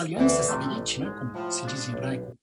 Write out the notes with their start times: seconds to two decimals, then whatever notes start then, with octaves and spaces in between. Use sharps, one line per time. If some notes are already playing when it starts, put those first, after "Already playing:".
0.17 D2 E3
0.46 C3 F3 A3 C4
0.76 A1
1.05 G#2 G#3
1.35 A2 F3
1.65 G#3 D4
1.94 B1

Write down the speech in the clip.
aliança, essa berit, né, como se diz em hebraico,